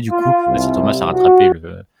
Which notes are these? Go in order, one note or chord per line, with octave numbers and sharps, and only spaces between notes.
F4
C2
F#4